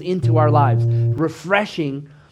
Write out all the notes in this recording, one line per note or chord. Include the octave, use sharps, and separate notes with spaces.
A#2